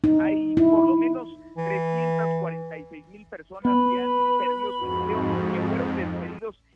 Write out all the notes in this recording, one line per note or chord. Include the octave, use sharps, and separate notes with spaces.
D#4
E4
E3
B3 B4 B5
F2 G#2 F#4